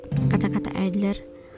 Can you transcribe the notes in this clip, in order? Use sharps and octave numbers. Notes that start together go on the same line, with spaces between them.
D3
C4
C3
F3
D4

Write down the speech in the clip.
kata-kata Adler,